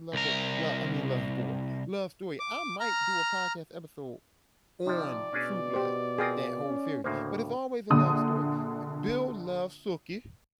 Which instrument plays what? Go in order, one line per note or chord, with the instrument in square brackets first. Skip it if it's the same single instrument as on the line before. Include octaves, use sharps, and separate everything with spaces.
[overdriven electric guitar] C2 A#4
[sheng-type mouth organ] D6
A#5 F6
[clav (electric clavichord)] C3 F3 [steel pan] D#4 [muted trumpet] D5
[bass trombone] B2 [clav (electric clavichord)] C#4 D4 G#4
[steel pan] G4 C5
[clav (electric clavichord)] C4 F4 A#4 [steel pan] G#4 G5 D#6
[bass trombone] C#4
[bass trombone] D2 [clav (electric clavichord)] A2 C#3 A#3 [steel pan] C5
[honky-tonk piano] A#1 D3 D#6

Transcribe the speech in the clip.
love boy. Love, I mean love boy, love story. I might do a podcast episode on True Blood, that whole series, but it's always a love story. Bill loves Sookie,